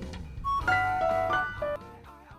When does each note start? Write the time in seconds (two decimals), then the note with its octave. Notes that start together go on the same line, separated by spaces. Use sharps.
0.45 C#6
0.68 F#5 F6 B6
1.01 E5
1.30 D6 F#6
1.62 D5